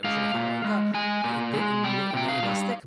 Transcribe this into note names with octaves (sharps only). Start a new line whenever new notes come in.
G#3 F5
A#2
G#3
G#3 G#5
A#2
G#3
G3 G5
C3 G5
F5
G3